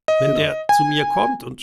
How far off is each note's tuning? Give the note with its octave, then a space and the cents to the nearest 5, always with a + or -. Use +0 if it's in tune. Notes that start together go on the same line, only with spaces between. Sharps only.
D#5 +15
G#5 -20